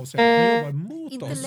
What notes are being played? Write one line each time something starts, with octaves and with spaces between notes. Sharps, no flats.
A#3